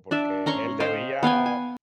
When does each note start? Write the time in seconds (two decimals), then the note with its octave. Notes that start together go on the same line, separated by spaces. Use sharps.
0.11 D4 D5 E5
0.46 C#4 A#5 C6 C#6
0.80 C5 D#5 F5 G5
1.23 B3 F5 G5 G#5
1.46 G#5